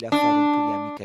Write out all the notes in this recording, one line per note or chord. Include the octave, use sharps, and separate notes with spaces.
D4